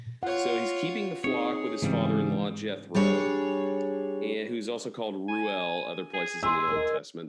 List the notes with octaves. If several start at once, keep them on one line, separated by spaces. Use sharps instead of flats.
F4 C#5 F#5
C4 D#4 G#4 C#5
G#2 C#3 E3 G3 G#3 C4
G3 D4 G#4 C#5
G#5
G#4
G#4 C6 E6
A#4 D#5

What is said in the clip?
So he's keeping the flock with his father in law, Jethro, and who's also called Reuel, other places in the Old Testament.